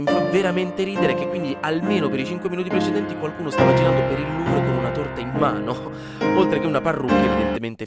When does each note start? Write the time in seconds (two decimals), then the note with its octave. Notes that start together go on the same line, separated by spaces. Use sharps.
0.07 G2 D3 F3 D5
0.95 G2 D3 F3 C5
1.82 G#2 F3 G#3 C5
2.70 G#2 F3 G#3
3.52 C5
3.58 C2 C3 F3 C4 A#4
4.46 C2 C3 F3 C4
5.34 G#2 D#3 G#3 C4
6.21 G#2 D#3 G#3 C4 A#4
7.08 D2 D3 G3 A#3 C5